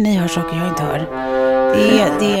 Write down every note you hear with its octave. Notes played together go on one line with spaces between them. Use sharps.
E3
D3
C3
C3
E3
D3
C3
D3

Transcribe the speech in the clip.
ni hör saker jag inte hör. Det är, det